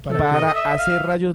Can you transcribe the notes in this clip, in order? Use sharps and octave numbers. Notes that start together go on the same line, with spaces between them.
A4
D#5
D#5
E5
F5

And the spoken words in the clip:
qué? Para hacer rayos